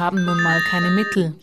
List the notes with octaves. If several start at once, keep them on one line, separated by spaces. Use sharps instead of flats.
G6
D#6
A6
A#6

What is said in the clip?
haben nun mal keine Mittel,